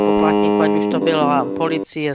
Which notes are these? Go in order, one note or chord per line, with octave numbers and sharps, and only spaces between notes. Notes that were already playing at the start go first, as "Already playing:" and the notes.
Already playing: G#2
F2
G2
F2
G2